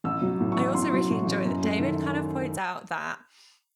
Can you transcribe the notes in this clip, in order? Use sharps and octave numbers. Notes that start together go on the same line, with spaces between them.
A1 E6
F#3
A2
A1 C#6
A1 C6
F#3
A2
A1
F#2
A3
D#3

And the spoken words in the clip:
I also really enjoy that David kind of points out that